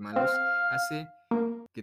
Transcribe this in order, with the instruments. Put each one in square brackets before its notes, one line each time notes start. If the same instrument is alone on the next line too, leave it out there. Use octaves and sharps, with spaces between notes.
[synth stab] C4 [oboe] F5
[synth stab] A#3